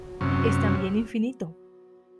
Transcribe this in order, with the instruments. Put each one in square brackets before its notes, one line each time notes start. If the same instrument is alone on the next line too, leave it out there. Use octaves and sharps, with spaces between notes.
[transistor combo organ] F#2 C3 C#4